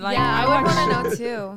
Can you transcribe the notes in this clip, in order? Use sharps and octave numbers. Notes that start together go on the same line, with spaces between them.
C#2 C6
C6
F3
C6